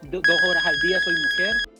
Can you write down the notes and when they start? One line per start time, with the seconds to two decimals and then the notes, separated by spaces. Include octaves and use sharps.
0.24 G#6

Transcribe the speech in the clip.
dos horas al día soy mujer,